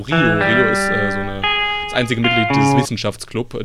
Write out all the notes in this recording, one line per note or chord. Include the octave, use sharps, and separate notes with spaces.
E3
G3
G#4
F4
C#3